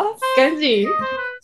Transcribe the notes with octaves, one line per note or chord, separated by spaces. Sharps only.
C5
D#5
C5
B4